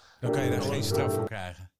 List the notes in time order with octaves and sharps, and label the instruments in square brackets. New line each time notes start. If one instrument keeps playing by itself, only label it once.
[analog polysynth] A#2 [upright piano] A3 D4 G4 A#4
[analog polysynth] A2
G2
A2
[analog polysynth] A#2 [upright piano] A3 D4 G4 A#4